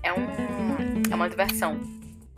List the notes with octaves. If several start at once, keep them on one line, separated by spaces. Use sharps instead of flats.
B3
C#4
B3
B3
A3
C#4
B3
A3
A3
B3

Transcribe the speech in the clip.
é, um, é uma diversão.